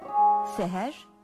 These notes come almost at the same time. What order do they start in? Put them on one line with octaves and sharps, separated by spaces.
G4 C#5 G#4